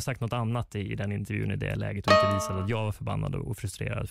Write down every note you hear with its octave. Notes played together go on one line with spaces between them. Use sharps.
A3 D#5